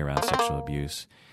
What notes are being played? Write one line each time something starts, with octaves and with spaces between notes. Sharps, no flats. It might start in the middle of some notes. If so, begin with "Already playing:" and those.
F3
A#3
F#3
C4
A#3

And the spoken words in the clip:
around sexual abuse.